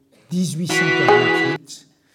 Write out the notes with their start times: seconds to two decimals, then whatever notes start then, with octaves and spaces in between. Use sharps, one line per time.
0.70 E3 F#4 B6
1.08 G#4